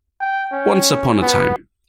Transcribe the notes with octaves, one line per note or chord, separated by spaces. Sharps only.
G5
C#4
B3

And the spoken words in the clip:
Once upon a time,